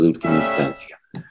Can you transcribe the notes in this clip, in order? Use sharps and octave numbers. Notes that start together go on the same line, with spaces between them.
C#3 G3 A3 C#4 E5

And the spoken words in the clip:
de última instancia.